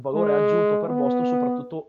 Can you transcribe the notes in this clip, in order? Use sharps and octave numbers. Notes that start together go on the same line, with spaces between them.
G#3
B3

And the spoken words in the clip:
valore aggiunto per Boston, soprattutto